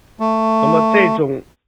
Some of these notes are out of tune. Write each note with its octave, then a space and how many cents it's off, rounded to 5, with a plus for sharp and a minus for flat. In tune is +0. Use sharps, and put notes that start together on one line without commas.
A3 +10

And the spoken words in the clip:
那么这种